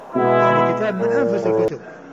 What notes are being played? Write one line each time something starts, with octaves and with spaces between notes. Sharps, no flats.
B2 G#3 B3 E4
A#2
A2